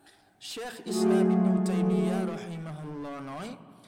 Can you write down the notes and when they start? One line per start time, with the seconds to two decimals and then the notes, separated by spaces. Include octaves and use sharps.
0.86 F#3 G#3 A3 F4 F#4 G#4